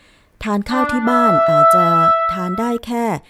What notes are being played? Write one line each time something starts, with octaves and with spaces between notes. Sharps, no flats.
D4
E5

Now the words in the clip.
ทานข้าวที่บ้านอาจจะทานได้แค่